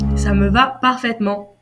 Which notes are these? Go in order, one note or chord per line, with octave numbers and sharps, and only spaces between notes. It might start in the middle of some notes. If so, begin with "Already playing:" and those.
Already playing: C#2 C#3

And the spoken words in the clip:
Ça me va parfaitement.